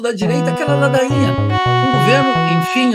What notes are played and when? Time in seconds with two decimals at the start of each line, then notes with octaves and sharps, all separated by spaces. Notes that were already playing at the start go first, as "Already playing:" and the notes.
0.22 F#3
0.26 E3 B3
0.68 C#3
1.10 B2 C#4
1.18 G#2
1.26 B2
1.38 G#2
1.52 F#4
1.66 B2
1.93 C#3
2.35 E3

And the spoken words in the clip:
da direita, aquela ladainha. Um governo, enfim,